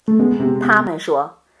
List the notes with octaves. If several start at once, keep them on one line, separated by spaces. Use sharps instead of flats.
A3
G#3 B3
C3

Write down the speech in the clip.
他们说：“